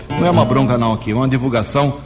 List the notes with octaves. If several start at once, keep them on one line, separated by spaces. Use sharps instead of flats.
D3
A#3
G3
A2
G#3